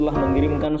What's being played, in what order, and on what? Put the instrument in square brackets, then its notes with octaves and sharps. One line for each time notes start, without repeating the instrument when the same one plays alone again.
[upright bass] F2 [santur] F#3 A#3 D#4
[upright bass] F#2
F2